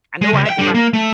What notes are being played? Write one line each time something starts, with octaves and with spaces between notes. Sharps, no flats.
G#3
C#2
E5 G5
G3 D4
A#3
A3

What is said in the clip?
I know I did. right,